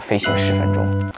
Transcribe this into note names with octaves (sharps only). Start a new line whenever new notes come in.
G2 B4 E5 F#6 C7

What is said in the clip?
飞行十分钟，